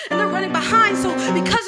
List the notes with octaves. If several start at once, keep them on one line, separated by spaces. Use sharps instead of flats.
F#3 D4 D5
B2
B2
B2
C4
C4
F#3